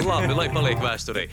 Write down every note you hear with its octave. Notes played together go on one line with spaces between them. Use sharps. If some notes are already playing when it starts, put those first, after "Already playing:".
G#2 F3
C3 F3
D#3 G4
C3 F3
A#2 F3